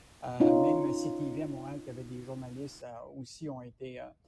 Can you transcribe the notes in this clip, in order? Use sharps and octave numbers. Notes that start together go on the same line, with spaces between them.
C#4 D#4 F4